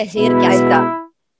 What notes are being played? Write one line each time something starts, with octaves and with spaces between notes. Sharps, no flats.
B2 G#3 B3 E4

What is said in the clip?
decidir qué hacer. Ahí está.